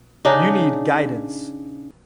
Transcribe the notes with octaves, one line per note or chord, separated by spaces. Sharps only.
C#3 D4 D#4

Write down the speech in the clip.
you need guidance.